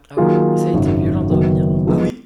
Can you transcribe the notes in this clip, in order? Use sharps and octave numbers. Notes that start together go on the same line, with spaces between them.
D#3 F#3 A#3 F4 G#4
G#1 F#2 C#3
F#1 F#2 D#3 F#3 B3
F3 G#3 B3 D#4